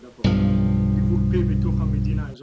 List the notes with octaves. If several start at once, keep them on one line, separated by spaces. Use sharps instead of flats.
B1 G2 F3